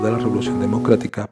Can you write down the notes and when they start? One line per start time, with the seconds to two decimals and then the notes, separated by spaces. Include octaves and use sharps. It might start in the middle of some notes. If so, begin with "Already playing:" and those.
Already playing: F#4
0.17 B2
0.45 B2 G#4
0.73 B2